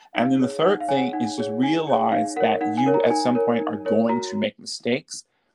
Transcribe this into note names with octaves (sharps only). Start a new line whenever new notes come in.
D#4 F5
G#4 C#5
D#4 F#5
F5
G#4 C#5 G#5
F#5
D#4 F#5
G#4 C#5
D#4 G#5
G#4 C#5
D#4 F5
A#4 C#5 F#5
D#4 F#5
G#5
A#4 C#5
A#5
D#4 G#5
A#4 C#5
D#4
A#4 C#5
F#4 A#5